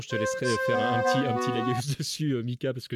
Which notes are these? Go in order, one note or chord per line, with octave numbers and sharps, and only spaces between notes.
C5
C5
B3
B3
F#4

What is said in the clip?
Je te laisserai faire un, un petit, un petit laïus dessus, euh, Mika, parce que